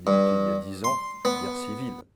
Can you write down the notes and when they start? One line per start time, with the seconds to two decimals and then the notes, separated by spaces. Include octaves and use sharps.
0.07 G2
0.84 C6
1.25 B3